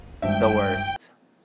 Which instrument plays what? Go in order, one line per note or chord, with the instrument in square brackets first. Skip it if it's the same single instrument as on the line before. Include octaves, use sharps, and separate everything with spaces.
[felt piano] G#1 G2 E5 [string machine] G5